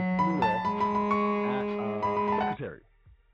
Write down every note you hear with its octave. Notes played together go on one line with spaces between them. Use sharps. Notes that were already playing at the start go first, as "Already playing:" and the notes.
Already playing: F#3
B5
A5
G#3 B5
B5
B5
C#6
G#3 B5
B5
B5
A5
F#5